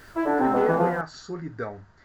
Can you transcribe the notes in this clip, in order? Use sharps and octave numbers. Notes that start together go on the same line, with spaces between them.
E4
D3 D4
C3 C4
B2 B3
E3
F3